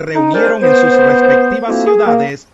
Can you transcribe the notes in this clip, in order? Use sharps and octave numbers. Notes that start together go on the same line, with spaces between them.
D#4
G#3 C4 D4 A#4 C5 D5
B3 C5
F3 A3 A#3 C4 E4 F#4
G#4
A#3